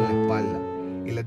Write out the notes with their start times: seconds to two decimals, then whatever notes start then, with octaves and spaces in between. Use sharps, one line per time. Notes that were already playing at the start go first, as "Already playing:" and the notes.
Already playing: A2 A4
0.22 F#2
0.67 F#2